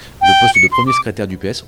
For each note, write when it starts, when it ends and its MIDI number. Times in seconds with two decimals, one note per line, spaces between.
0.22 0.50 79
0.55 0.66 97
0.72 0.83 84
0.87 1.01 86